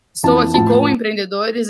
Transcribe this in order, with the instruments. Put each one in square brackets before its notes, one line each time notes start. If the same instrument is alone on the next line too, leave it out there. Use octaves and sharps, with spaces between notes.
[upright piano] F2 E3 A5
A2 F3 A5